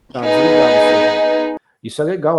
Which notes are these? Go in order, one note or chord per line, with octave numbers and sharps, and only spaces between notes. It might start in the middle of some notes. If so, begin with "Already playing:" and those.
B3 D#4 G#4 B4